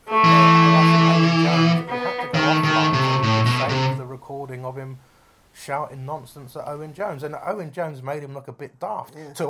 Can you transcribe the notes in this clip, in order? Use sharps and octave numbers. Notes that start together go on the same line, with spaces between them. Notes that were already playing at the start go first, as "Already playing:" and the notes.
A3
E3
B3
B3
D#3 A3
D#3
C3
A2
B2
C3